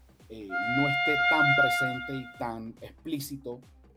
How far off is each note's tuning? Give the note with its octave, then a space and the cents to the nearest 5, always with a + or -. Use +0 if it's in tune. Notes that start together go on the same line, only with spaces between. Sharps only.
F5 +20